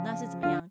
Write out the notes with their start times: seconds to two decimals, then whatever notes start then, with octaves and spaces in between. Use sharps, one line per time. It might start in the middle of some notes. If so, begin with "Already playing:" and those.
Already playing: C#3 F3
0.43 D3 F4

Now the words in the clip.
那是怎么样？